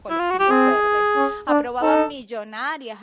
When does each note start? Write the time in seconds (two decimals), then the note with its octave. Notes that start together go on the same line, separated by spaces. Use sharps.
0.10 E4
0.20 F4
0.30 F#4
0.40 G4
0.50 C4 G#4
1.16 C#4
1.49 D4
1.82 D#4 A4